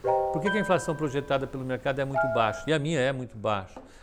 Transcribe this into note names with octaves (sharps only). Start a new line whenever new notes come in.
G4 B4 C5 D#5 G5 A#5
D5 B5 G6 G7
E5 G#5 F6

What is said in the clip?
Por que a inflação projetada pelo mercado é muito baixa? E a minha é muito baixa.